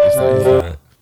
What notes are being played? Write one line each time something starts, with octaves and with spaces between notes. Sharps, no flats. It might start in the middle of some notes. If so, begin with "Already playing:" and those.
Already playing: D5
C3
C3